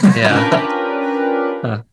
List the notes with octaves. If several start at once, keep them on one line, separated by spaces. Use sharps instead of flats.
C#4 D4 F4 G4 A#4 B4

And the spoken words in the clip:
Yeah. Huh.